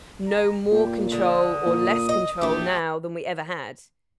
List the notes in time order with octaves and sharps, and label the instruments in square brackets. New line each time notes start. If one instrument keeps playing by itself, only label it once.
[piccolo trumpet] A#5
[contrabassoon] A#2 [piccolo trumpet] G4
[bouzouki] D3 [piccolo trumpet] D#6
[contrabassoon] A#2
[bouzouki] D#5
[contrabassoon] A#1 [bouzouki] A3 G4